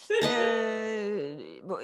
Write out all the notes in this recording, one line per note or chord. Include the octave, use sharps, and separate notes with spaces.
B4 D#5 A5 A#5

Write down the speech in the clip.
Euh,